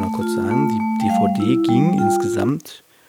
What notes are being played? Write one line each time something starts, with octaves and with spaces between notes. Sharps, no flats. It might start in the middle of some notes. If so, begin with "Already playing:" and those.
Already playing: A3
F4
A3
A3
G5
G3 F5
E4
G3
F4 G5